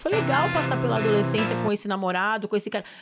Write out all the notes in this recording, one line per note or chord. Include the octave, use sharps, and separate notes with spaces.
C3 E3 D4
F4
C3 E3
C3 E3
A#2 F3 E4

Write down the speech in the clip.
Foi legal passar pela adolescência com esse namorado, com esse cara.